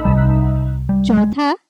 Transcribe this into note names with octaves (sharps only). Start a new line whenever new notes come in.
C2 C3 G3
G3
G#3